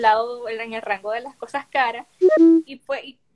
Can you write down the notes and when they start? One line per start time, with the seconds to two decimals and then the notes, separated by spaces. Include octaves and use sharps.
2.22 F#4
2.30 D#5
2.38 E4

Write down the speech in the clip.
lado, en el rango de las cosas caras, y, pues, y